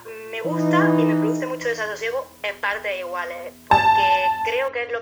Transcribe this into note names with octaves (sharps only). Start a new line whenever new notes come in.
E3 D#4
A5